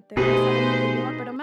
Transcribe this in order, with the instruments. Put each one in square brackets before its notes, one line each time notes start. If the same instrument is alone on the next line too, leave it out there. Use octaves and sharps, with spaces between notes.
[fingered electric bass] B2 A3 [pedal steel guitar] D#4 G#4 B4 [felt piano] G4 [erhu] C5